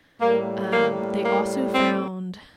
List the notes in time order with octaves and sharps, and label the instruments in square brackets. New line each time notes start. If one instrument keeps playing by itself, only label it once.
[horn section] A2 G3 A#3
A#3
A#3
C4